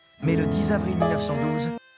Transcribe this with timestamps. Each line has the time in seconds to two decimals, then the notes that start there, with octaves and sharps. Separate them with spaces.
0.22 E2 G#2 C#3 A3
1.00 G#4 D5 E5
1.32 A#3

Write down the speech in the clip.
Mais le 10 avril 1912,